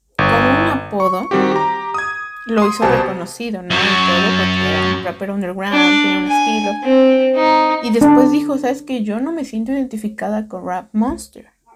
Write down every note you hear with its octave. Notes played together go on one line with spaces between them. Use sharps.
G1
C#6
D#3 G3 C4 F#4 G4
G4 A#5
D#6 G#6
C6 D#6
C2 B2 G4 C5 G#5 A5
F#2 F#3
D4
G#5
C4
D#4
D4